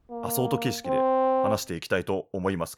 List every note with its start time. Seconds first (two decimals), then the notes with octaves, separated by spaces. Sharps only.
0.11 A#3
0.85 C4